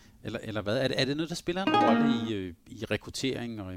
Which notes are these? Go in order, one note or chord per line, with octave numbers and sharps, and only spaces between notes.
D#4
G#4
D#4
A#3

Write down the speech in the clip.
eller, eller hvad? Er det, er det noget, der spiller en rolle i, øh, i rekruttering og i